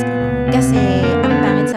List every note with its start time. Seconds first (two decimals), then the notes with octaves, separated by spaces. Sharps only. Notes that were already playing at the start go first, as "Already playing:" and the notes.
Already playing: A#2 B3
0.21 C#2
0.48 C3
0.76 F2 B3
1.03 D3 A#3
1.24 C4
1.30 D3 B3